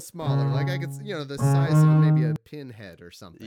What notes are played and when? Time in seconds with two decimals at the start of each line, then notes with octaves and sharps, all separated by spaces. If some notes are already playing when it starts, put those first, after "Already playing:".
0.23 C#3
1.39 C#3
1.69 D#3